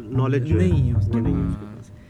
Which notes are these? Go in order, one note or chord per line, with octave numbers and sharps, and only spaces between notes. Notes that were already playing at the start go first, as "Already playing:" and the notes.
B2
F#2 E3
C#2 F#2 C3
A#1 G2
A2 A#3
F#1 C2 F3 C#4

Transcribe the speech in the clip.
نالج نہیں ہے اس کے پاس۔